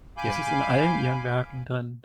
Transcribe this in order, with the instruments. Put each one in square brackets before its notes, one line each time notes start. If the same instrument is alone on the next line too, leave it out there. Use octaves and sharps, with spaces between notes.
[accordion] F5 G#5 B5 D6 G6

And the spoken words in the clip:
Ja, Das ist in allen ihren Werken drin.